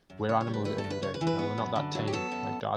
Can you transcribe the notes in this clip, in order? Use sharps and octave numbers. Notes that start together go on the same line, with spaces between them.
F#2
C#3 C#5
C#5
G3
B4
A3 B4
A4
D2
B4
C#3 C#5
B4
E3
B4
B3
F#2
D3
F#3
G4
B3 A4
F#2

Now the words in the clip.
we're animals at the end of the day now we're not that tame like i